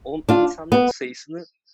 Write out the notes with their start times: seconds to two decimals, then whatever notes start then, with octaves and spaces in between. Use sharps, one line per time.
0.29 D4 F4
0.72 B3